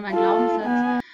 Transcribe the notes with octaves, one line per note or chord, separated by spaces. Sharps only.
F4 A4
B3 G#5